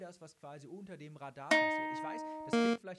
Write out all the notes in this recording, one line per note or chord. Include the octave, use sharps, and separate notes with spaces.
D#4
A#3